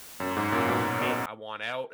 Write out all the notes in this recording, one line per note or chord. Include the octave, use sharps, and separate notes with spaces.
F#2
G#2
F#2 A#2
G#2 B2
B2